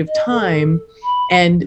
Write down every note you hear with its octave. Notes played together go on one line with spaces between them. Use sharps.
D#5
A4
B5